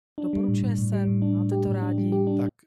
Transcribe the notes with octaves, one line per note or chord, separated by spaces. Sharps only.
D4
G3
A2
A2
A2
G3
A2
D4
A2
G4
A2
D4
G3
G4
D4